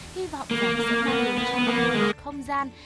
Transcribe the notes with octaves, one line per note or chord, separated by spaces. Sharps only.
A#3
A#3
B3
B3
B3
A#3
G#3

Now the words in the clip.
Hy vọng rằng sẽ mang đến cho mọi người một không gian